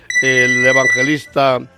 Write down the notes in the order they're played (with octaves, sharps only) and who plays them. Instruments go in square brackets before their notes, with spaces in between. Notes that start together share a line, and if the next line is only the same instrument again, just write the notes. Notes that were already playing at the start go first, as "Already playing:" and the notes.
[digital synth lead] B6